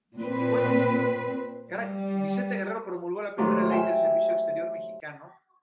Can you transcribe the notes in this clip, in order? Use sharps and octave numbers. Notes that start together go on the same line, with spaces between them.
A#2 C4 B4
G3
G#2 D#3 F3 F#3 A3 G4
E5 G5 G#5